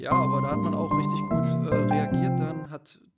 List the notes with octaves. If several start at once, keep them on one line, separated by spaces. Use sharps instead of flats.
C3 G3 C4 C6
A2 G3 A#3 D4
D3 G3 D4 C6
C3 E3 A#3 E5
A#2 G3 D4 C5
G5
C3 F3 C4